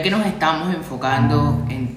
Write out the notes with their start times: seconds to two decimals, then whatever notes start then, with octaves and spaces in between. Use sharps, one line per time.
1.04 B2
1.11 A#2
1.17 A#3
1.23 E2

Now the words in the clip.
que nos estamos enfocando en